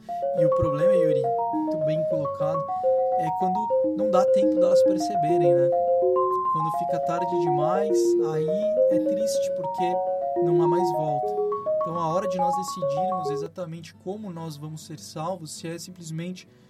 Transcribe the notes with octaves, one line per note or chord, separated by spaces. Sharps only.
F5
C#5
C5
C#6
C#6
C5
A#4
A#4
F5
A#5
D#4
D#5
D#5
D#5
C#5
C#6
C#5
C#6
F#5
C5
F#5
F#5
A#5
F#5
A#5
C5
D#4
C5
C5
C5
D#4
C5
C5
D#4
F5
F5
F4
C5
C5
F5
C5
F#4
C6
C6
C6
G#5
F5
C#5
F5
A#5
F4
F#5
D#5
A#4
F4
F4
A#4
A#4
D#5
D#5
C5
D#4
C#5
C#5
C#5
C#5
A#5
F#5
C#5
C#5
F5
F4
F4
A#5
F#5
D#5
F#5
G#4
G#4
C#6
D#5
C#6
C#6
C#6
C#5
G#5
C#6
C#6
C#5
F#5
C#6
G#4